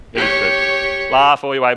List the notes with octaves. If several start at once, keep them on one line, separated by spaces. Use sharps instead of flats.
G4 C#5